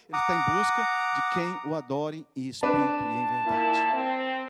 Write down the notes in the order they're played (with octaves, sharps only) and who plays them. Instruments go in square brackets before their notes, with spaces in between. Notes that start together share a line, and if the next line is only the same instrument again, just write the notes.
[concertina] F#5 A#5 D6 D#6
[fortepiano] D4 B4 [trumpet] A5
[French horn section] A#2 A#3 E4
C4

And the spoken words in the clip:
Ele está em busca de quem o adore em espírito e em verdade.